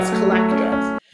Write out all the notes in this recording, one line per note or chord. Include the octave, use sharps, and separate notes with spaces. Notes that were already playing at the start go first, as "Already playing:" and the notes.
Already playing: F#3
A3
A3
C#4
C#4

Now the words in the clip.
it's collective.